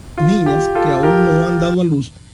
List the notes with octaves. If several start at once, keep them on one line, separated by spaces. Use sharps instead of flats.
F4
G4
F4 A4
G4 A#4